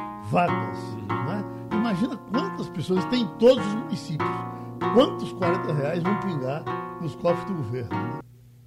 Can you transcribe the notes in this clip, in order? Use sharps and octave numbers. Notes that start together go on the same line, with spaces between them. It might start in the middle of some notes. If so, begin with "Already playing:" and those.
Already playing: G#3 D#4 G#4
A#2 F#3 C#4
A#2 F#3 C#4
F3 B3 F4
F3 B3 F4
D#3 A#3 C#4
D#3 A#3 C#4
A#2 F3 B3 F#4
A#2 F3 B3 F#4
B2 F#3 B3 F4
B2 F#3 B3 F4
F3 B3 F#4
F3 B3 F#4
D#3 F#3 A#3 C#4